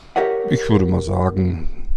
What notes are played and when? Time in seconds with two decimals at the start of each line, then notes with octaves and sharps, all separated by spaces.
0.16 G4 A#4 C#5 E5 F#5